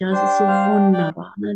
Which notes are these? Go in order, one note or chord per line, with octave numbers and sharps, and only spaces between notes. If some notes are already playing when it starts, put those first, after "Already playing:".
D4 G4 C5
C5 F5
D5 G5